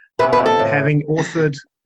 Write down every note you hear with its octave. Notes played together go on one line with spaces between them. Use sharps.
C3 B4
B4
F2
A4
A2